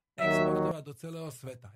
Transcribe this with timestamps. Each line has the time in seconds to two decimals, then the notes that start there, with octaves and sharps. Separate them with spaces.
0.20 D#2 D#3 F#3 E5